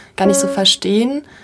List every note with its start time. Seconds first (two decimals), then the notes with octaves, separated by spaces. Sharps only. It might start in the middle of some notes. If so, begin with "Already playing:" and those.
0.24 C#4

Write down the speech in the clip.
gar nicht so verstehen,